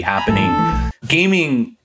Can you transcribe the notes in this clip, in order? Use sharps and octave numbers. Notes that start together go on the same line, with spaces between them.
G#5 A#5 B5
G#2 E3 A3 A4
D4
E3 A3
B1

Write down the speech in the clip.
happening. Gaming